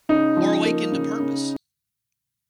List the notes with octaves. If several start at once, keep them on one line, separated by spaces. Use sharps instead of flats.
C#3 D#4
F3
A#3
C#3
C#3